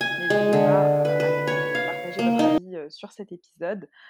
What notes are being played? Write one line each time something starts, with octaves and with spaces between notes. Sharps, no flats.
G#5
G#3
D3
B4
B4
C#5
F5
A#3
D#4